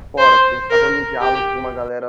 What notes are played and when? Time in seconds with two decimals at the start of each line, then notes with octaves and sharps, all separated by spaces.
0.18 C5
0.70 A#4
1.21 G4